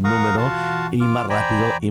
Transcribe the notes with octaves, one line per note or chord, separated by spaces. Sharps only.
A#4 F5 F#5 A#5 C#6 D#6
F4 F#4 F5 F#5 A5
F4 D6 F6
C5 D5 G5 G#5 A#5 B5